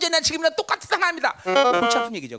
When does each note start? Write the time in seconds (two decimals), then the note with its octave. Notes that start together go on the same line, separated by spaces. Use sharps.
1.47 F#3
1.55 C#4
1.64 B3
1.73 F3
1.82 A#3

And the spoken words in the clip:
전이나 지금이나 똑같은 하나님이다. 골치 아픈 얘기죠,